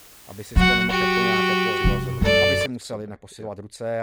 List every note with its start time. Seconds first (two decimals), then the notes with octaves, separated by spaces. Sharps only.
0.56 F#3 F#4 F#5
0.90 F#4 G4
1.84 F#2 C3
2.21 F#2 A4 D5